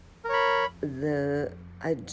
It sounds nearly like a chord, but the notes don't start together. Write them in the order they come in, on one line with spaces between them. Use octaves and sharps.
A#4 C#5 B5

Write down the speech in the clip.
the a,